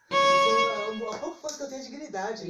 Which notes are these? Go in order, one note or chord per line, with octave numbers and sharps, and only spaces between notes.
C#5